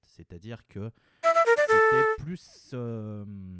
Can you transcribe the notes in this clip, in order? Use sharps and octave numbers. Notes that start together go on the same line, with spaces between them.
E5
E5
A#4
D5
A4